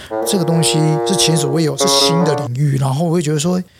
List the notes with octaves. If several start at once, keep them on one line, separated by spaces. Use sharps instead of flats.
A2
A#2
C#3
C#3
D3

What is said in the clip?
这个东西是前所未有，是新的领域，然后我会觉得说，